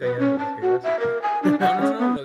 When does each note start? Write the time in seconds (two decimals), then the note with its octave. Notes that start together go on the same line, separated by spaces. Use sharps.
0.04 B4
0.19 C#4
0.39 A5
0.62 F#4
0.84 E5
1.00 A#4
1.22 G#5
1.43 D4
1.60 F#5
1.81 C#4
1.99 B3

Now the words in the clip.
callando. sí. Ok, gracias. No, no, no, lo